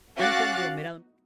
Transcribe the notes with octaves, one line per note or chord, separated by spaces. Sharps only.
C#4 F#4 F5 D6 F#6 A6